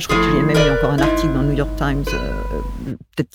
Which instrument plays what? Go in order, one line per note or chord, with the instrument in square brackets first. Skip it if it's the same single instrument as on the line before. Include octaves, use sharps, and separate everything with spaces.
[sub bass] G1 [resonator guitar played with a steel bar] A2 F3 G#4
[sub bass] E1 [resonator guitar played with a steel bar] A#4 B4 D5
[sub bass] G1 [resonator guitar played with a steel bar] G#2 E4
[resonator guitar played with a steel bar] B4